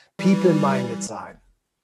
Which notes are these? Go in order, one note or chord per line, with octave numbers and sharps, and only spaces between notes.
E3 G3